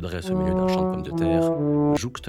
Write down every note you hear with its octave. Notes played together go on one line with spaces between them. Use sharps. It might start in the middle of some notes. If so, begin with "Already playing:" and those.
F#3
E3
D3